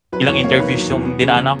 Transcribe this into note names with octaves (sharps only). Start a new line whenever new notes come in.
F#3 B4
E2 C#5
A#3 C#5
D#3 B4
F#3
E2
B3
C#3
C#3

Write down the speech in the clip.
ilang interviews yung dinaanan